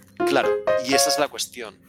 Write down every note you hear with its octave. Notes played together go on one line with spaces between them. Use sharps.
F4
G#4 C5
C5 D#5
C#5 F5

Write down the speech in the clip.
Claro, y esa es la cuestión.